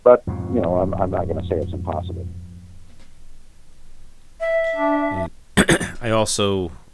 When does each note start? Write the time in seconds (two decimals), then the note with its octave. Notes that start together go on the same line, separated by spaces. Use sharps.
0.27 F2 G#2 B2
4.40 E5
4.76 D4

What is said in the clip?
But you know, I'm, I'm not going to say it's impossible. I also,